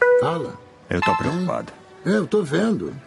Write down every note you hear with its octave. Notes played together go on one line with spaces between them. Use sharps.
B4 B5
A5 C6 E6